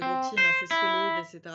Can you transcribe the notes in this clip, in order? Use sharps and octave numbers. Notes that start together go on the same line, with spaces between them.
C4
C5
E4